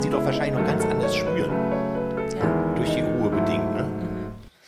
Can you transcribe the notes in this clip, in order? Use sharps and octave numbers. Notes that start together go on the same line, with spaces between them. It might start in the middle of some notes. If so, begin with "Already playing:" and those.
Already playing: C#3 G#3 B3
E4
D#4
G#2 D#3 F#3 A3 A4
A4
C#5
B4
C#3 F#3 A3 B4
C#5
B4
A4
E2 D#3 G#3 B3 E4
D#4
G#2 F#3 A3 E4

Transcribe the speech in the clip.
sie doch wahrscheinlich noch ganz anders spüren. Ja. Durch die Ruhe bedingt, ne? Mhm.